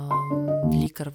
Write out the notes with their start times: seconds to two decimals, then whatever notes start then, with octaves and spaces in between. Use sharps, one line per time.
0.11 C6
0.30 D4
0.48 D#5
0.62 D#2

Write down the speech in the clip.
лікар